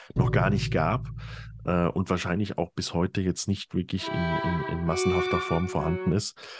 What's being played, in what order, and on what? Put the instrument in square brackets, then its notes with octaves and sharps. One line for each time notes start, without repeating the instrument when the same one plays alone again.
[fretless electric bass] A1 B2 D3
[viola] E4 G4
F#4 D6
F#3